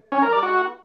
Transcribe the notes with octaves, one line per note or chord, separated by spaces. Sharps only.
C#4
A#4
D5
F#4